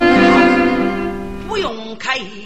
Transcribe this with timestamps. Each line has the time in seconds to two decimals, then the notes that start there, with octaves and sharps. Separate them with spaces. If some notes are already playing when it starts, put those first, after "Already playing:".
Already playing: B3 C4 D4 F4
0.11 C4
0.16 G3 B3
0.37 G3 B3
0.80 G3